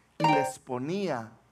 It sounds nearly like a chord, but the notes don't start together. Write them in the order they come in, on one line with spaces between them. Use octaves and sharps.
D5 A#5 G5 C5